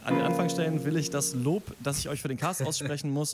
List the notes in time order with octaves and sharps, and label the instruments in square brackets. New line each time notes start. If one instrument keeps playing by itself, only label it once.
[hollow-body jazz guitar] C#3 F3 A#3 F4 B4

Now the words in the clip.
An den Anfangsstellen will ich das Lob, das ich euch für den Cast aussprechen muss